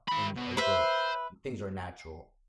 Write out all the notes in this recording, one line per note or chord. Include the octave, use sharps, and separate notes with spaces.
D#3 B5
B2
B4 C5 E5